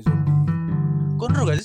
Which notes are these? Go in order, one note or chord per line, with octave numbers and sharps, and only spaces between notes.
G2 D3 E3
D3
E3
G2 D3
G2 D3 E3